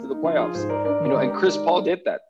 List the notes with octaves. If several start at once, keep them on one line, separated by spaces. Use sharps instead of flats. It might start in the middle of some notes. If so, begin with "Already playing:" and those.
Already playing: A#3
D#4
F3 F4
F4 G#4
G#2 G#4 C5
A#4 D5
D4 A#4 D5
A#4 D5
G#3
G4 A#4
D#3 A#4 D5